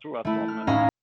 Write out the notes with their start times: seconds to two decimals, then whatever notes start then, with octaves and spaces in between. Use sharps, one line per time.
0.25 A3 E4
0.48 F6
0.67 A2 C#4 D#4 E4 F5 A#5